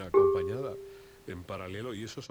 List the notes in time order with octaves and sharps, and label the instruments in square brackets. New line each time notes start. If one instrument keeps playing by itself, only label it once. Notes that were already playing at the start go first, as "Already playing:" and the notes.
[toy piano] G4 G#4